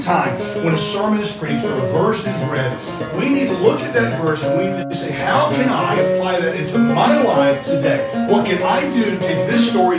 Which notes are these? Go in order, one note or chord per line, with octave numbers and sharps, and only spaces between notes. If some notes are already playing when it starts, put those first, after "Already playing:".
F#3
F#3
G#3
G#3
G#3
A#3
G#3
G#3
F#3
C3
C3
C3
C3
D#3
F3
D#3
F3
F#3
D#3
C3
C3
A#2
C3
D#3
C#3
C#3
C3
C#3
D#3
F3
G#3
F#3
A#3
C4
A#3
C4
C#4
C4
C#4
C#4
C4
A#3
A#3
G#3
F#3
F#3
F#3
A#3
A#3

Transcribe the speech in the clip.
time when a sermon is preached or a verse is read, we need to look at that verse and we need to say, how can I apply that into my life today? What can I do to take this story,